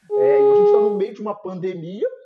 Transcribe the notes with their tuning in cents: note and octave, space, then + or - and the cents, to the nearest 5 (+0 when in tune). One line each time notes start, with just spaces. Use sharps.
G#4 -10